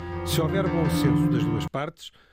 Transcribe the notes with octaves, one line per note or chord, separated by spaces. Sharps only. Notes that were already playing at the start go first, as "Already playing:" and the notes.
Already playing: F2
E2
D3
F3
E2
E2 D4
D3
F3
E2